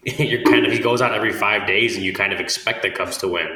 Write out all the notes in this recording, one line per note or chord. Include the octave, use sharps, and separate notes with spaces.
D4 D#4 F#4 G4